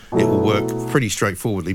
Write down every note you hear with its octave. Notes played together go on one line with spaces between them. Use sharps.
B2 F#3 A3 E4